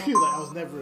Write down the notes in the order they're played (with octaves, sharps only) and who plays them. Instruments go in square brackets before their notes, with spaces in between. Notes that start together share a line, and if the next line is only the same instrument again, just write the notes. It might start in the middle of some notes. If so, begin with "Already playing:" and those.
[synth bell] C6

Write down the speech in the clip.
he was like I was never oh.